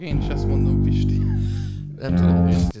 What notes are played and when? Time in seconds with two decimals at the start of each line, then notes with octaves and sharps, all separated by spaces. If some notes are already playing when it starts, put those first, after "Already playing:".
0.11 G1
2.09 F2